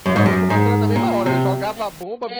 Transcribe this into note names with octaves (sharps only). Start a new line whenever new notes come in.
F#2
G#2
F#2
G#2
A#2
C3